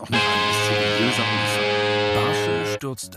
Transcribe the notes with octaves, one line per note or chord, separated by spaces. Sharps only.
G#4 C5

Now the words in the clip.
auch noch ein mysteriöser Unfall. Barschel stürzt